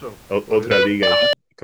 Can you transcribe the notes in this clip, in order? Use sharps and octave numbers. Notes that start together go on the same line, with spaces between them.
B4
D5